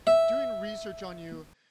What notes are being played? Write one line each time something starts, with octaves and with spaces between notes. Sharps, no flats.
E5